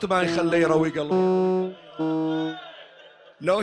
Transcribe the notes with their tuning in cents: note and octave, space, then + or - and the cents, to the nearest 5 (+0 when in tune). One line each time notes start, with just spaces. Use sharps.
E3 +30
F#3 +5
D#3 +40